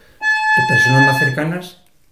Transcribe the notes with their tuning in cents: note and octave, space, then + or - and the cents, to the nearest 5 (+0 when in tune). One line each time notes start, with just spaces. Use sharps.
A5 -35